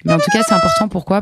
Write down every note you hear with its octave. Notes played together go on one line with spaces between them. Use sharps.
D#5
D5
G#5
E5
E5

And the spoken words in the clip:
Mais en tout cas, c'est important. Pourquoi?